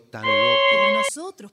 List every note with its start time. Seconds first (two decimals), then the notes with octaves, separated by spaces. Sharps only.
0.24 C#5 C6